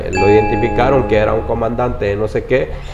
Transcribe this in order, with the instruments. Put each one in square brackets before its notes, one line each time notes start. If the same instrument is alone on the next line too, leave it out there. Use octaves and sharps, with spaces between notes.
[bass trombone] G#2 [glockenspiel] G#5 G#6 E7